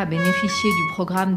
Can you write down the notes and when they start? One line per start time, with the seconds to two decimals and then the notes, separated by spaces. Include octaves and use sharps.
0.16 C#5
0.50 C#6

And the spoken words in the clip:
a bénéficié du programme